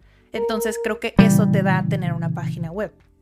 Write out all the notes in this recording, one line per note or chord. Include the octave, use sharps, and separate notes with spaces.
A#4
A#2 C#3 E3 G3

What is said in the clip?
Entonces creo que eso te da a tener una página web.